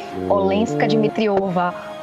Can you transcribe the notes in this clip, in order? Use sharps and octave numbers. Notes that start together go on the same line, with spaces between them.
F#2
D3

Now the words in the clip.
Olenska Dmitriova